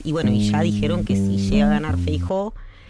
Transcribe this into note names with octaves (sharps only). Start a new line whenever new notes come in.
G#2
G2
G#3
F2